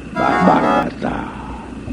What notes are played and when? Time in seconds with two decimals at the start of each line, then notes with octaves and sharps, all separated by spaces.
0.15 E4 F5
0.31 E4 F#4 G#4 F5
0.43 D4 D#4
0.62 B3 C#4 E5